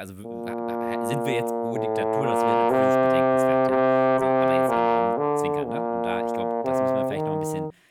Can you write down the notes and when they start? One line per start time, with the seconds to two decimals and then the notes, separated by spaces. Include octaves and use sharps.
0.24 A#2
1.73 A2
2.22 A#2
2.71 C3
3.69 C3
4.19 C3
4.68 A#2
5.18 D3
5.66 A#2
6.64 C3
7.14 D#3